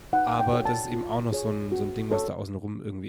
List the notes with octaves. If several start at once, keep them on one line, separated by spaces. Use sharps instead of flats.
D#4 F#5
G5
F#4 A4 C#5
A5
F4
G#4 C#5
F#4
A4 C#5